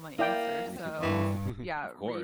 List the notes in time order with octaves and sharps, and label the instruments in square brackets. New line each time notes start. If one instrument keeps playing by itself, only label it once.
[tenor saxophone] A#3 [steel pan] E4 D5 G5
[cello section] G2 [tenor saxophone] E3